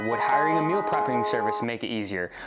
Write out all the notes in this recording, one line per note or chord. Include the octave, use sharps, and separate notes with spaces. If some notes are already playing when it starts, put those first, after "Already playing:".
Already playing: B4 D#5
G#3
G#3
G#3
D#4
G#3
G#3
G#3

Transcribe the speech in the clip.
Would hiring a meal prepping service make it easier?